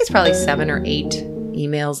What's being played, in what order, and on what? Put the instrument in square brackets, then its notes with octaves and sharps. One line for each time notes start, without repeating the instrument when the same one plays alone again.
[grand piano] E2
[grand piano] F#3 [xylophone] C#5
[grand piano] D#2
D#2
F#3
A3
D#3
D#3
A3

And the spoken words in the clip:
it's probably seven or eight emails